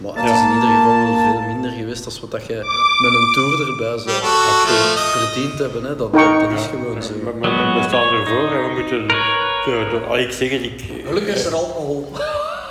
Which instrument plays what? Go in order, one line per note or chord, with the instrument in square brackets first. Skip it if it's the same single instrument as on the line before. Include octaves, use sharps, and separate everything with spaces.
[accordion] A#3 A5
[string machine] D6
[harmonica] G3
F#4 A4
F3 A3
D#5
[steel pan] D#4 A#4 G5 C#6
[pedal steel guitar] F#3 G#3 B3 F#4
C#5
D#4
A#4 B4 C#5